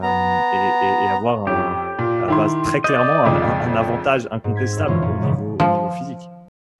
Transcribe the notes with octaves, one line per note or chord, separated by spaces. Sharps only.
B3 A#5
F2 C#4 G4
A#2
D#3 E4 C6
D5 D#5 G6
G#1 F2 C#3
G#2
C4 G#6 B6
F#2 E6
F#2 A#2 D3 E3 C#4 F4
F#2 A#2 C#4
G#2 C#3 E3 F3 D#4 E4
F3